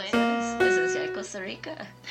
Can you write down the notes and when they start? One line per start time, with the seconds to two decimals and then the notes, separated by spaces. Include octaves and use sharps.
0.13 A#3
0.60 F#4